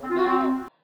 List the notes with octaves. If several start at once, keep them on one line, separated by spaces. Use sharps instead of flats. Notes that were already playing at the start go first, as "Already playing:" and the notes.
C4
F4
F#4
C4